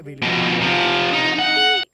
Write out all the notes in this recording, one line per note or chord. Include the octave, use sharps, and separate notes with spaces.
F2 B2
C3 F3
D#4
F#5